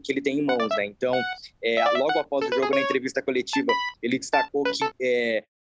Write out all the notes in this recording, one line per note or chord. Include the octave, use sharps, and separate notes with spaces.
F#5
D5
E5
F#5
E5
D5
E5
F#5
A4
B4
G#4
C#5
A5
B5
A5
B4
A4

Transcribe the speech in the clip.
que ele tem em mãos, né? Então, é, logo após o jogo na entrevista coletiva, ele destacou que é,